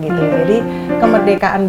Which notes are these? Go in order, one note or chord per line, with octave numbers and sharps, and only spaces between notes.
F4
D4
F3 C4
F3
F3 D4
F4
G4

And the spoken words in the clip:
gitu. Iya. Jadi kemerdekaan